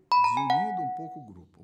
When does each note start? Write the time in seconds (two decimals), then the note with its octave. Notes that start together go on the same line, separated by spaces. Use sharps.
0.12 B5
0.24 A#5
0.37 G#5
0.50 F#5